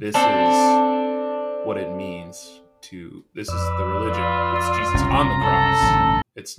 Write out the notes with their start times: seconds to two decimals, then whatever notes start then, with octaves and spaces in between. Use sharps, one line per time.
0.14 C4 D4 A4
3.48 F2 B4 D5 E6
4.11 F4
4.94 F#1 C2 C3 C#4 A#5
5.41 A4
5.82 A1 G2 D3